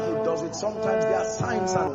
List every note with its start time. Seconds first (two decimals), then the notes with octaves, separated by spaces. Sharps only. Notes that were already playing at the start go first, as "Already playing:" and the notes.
Already playing: A3
0.74 A3
1.41 F#3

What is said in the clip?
He does it. Sometimes there are signs and